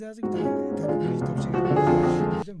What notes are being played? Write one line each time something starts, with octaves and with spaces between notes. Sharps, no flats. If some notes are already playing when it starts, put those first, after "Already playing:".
G#2 F#4
F4
G#3
C#4
G#3
G#2
D4
G#3 F4
B2
C#2
C#2
F3 F#4
F#4
D3
G#4
F2 F4
F2
G#3